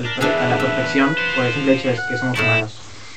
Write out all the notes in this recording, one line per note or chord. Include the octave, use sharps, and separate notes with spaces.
D4 A#4
E2 D3 D4 E4 G#4 B4
E5
F4 C5
F#5
A2 D#4 E4 C#5 A5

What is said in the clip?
a la perfección por el simple hecho de que somos humanos.